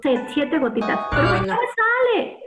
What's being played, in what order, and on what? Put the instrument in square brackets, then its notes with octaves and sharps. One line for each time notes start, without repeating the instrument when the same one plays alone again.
[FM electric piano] B4 A5
[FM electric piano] D#4 E4 F#4 [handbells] G#5 C#6 D#6
[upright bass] E1 A#2 [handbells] D#4 [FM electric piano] A#4 C#6 [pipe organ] D6 F#6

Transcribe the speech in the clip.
siete gotitas. Pero ¿por qué sale?